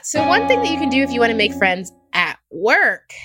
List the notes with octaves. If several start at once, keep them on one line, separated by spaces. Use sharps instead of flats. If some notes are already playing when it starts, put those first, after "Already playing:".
F2 C#4 D5 G#5